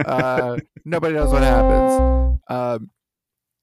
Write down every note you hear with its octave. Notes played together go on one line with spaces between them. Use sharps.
F#1 C4
B1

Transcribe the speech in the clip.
Uh, nobody knows what happens. Um,